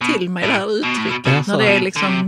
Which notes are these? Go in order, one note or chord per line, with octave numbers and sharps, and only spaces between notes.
B2
A2
B2
A2
B2
B2
B2
D3
C3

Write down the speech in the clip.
till mig det här uttrycket. När det är liksom